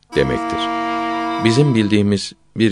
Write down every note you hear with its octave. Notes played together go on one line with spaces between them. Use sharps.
A#3 E4